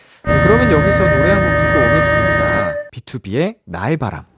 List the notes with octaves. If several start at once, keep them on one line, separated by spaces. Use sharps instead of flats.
A1 D#2 C3 D#4 D5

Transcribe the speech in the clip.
네, 그러면 여기서 노래 한 곡 듣고 오겠습니다. B2B의 나의 바람.